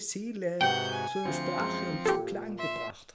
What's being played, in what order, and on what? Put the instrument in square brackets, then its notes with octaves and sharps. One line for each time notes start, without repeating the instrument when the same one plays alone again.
[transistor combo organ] G#2 F#4 [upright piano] C3 B4 [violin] F#5 G6 [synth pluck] G5
[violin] G#5
[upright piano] D2 [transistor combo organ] F3 C4 [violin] C#7
[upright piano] F#2 G#3
[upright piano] A#2 [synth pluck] G4 A4
[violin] E5 [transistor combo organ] C6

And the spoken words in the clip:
Seele zur Sprache und zu Klang gebracht